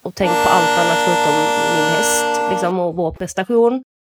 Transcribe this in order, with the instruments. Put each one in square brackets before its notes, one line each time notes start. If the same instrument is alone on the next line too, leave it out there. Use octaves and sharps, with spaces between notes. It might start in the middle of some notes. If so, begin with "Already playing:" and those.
[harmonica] A#3 D4